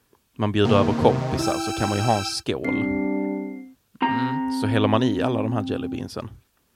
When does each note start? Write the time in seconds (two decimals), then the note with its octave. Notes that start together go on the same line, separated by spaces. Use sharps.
0.65 C3 D#3 A#3
1.38 E4 G5 E6
2.64 G3 C4 D4 C7
4.02 C4 A#5